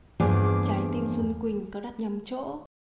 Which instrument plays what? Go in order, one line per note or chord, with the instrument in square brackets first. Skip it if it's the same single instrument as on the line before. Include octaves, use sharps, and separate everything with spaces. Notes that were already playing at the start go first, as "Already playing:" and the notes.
[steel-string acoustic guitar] E2 G2 F3 A#3 G#4 D5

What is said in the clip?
Trái tim xuân quỳnh có đặt nhầm chỗ,